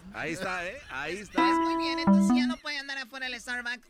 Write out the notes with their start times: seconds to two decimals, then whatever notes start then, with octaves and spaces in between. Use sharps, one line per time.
1.38 E4
2.07 G3
2.30 B3